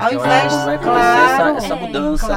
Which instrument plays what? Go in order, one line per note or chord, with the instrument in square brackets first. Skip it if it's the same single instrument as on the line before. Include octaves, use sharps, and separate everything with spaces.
[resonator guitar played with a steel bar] C#3 [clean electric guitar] G#4 D5 A5 [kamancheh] F#5 F#6
[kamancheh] A3 [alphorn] F4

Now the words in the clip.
ao Que eu acho que é invés, quando vai acontecer claro, essa, essa é, mudança,